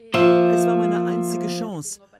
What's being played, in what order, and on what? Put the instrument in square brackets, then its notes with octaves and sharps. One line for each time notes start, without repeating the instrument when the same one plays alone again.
[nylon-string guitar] F3 [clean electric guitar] A#3 C5 E5